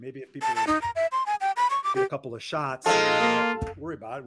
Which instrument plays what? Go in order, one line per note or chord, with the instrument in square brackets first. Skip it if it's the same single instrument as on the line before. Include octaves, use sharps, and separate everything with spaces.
[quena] A5
A5
D#4
A#5
E5
C6
G#5
G5
B5
C#6
D6
G4
[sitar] F3 G#3 [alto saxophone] D#4 [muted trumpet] F4 [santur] A4 F5
[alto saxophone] A#3